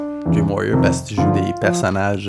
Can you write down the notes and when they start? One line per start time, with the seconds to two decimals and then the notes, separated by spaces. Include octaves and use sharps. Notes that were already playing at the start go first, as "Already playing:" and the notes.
Already playing: D4
0.26 E2 C#3 E3
0.72 F2 C3 D#3
1.18 G2 D3 F3 F4
1.64 F3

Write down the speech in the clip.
Dream Warrior, parce que tu joues des personnages